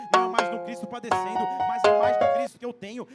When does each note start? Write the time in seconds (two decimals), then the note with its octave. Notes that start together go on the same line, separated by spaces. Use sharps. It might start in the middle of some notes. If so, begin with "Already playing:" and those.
Already playing: G#5
0.14 F#3
0.38 F3
1.11 F#3 F#5 A#5
1.35 F#5 A#5
1.60 F#5 A#5
1.84 G#3 F5 G#5
2.03 D#5 F#5
2.21 C#5 F5